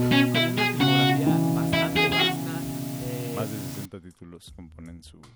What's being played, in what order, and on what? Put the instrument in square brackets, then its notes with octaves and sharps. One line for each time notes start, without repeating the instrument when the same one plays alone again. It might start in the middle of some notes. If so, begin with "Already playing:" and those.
Already playing: [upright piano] B2
[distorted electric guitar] C#4
E4
G#4
[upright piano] C#3 [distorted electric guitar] F#4
[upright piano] E3
[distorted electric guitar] E4
G#4
G#4
F#4